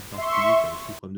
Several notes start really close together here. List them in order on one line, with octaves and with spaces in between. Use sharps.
C6 E5 C#6